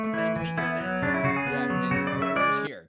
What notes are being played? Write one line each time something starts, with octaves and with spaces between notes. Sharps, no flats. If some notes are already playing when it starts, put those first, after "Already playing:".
Already playing: A3
E3 E4
E3
B3 E4
F#3
C#3 D4
E4
C#3 F#4
G#4
B3
F#3
C#3 F#4
D5
C#3
E5
G#3 D5